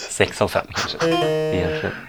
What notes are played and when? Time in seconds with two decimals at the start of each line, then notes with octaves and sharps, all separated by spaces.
1.01 E3
1.12 F4
1.22 D#3